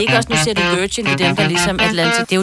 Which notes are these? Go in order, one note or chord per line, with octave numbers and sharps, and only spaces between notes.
C3
D#3
F3
C#3
C#3
D#3
F3
A3
A#3